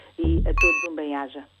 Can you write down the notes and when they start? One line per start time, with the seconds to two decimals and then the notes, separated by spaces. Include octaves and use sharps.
0.24 D2
0.37 E1
0.58 C#6 E7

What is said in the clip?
e a todos um bem-aja.